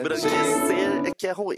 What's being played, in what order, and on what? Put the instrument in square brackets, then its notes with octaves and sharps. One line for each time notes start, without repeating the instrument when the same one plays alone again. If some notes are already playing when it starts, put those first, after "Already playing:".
[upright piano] E4
[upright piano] B3 D4 [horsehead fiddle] A4
[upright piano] C#4 E4
B3 D4
C#4 E4
B3 D4
B3 D4
C#4